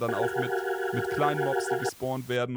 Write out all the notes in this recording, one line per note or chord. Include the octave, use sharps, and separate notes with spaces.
F#4 G4 A#4 F5 F#5 G#5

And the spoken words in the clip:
dann auch mit, mit kleinen Mobs, die gespawnt werden